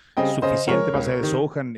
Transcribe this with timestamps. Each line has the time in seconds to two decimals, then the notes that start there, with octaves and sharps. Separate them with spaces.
0.17 C#3 G3 C4 D#5 G5
0.42 C#3 C5 D#5
0.67 F3 G#3 A#4 C#5
0.94 C#2
1.19 C3 D#3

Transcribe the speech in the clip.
suficiente más allá de Sohan.